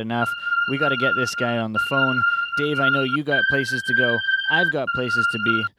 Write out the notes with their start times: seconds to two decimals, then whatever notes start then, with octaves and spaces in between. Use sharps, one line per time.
0.14 G6
0.21 F6
1.76 F6
3.31 G6
4.87 F6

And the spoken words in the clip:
enough. We got to get this guy on the phone. Dave, I know you got places to go. I've got places to be.